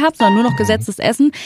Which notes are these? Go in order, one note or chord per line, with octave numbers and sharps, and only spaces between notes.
A#5